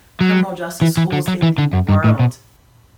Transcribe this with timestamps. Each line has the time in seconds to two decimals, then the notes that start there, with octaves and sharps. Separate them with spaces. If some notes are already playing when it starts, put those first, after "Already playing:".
0.21 F#3
0.82 E3
0.97 E3
1.12 D3
1.28 F#3
1.42 E3
1.58 D3
1.73 F#2
1.89 G2
2.04 A2
2.20 B2